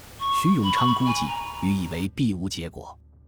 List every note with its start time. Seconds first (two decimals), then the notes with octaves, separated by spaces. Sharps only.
0.20 C#6
0.63 B5
0.75 C#6
0.87 B5
1.06 G#5
1.27 A#5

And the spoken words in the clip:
徐永昌估计，予以为必无结果，